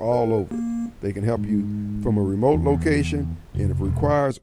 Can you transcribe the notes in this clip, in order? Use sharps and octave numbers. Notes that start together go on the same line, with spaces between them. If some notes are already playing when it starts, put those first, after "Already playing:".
A#4
A#3
G#2
E2
F1
E1